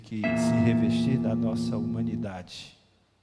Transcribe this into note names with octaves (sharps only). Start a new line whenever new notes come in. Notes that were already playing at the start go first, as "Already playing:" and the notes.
E2 A#2 A#3 E5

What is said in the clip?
que se revestir da nossa humanidade.